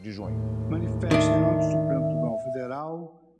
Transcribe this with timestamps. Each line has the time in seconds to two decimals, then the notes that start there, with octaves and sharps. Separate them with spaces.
0.21 D#2 A2
1.11 D#3 D4 E5